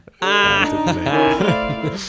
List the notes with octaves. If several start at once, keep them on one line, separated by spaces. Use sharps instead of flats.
D3 G4
D4 D#4
D#3 C#4 E4 A4 G#5
A3 E4 C5 D5 F5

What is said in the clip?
Ah, tut mir leid.